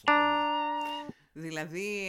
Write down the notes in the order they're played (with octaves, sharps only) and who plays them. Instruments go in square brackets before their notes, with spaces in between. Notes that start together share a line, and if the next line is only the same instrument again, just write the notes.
[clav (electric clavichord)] D4 [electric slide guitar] A#5